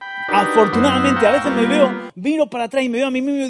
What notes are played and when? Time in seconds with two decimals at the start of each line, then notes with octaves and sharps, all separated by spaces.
0.01 G5 B5
0.28 D4 D#4 F#4 G4 A#4 B4
0.73 F#2 B3 D#4 C5 F#5 E6
1.16 F5 G5 A#5 C#6 E6
1.44 G3 A#3 B3 F4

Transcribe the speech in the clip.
Afortunadamente, a veces me veo, viro para atrás y me veo a mí mismo y